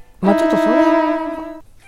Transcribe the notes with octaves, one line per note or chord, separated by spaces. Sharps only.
D#4 E4